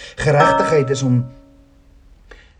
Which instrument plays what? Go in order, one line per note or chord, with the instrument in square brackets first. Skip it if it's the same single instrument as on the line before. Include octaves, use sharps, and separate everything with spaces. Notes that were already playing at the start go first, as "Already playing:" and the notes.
[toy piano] C#4 C#5 D#5 A#5 D6 E6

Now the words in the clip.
Geregtigheid is om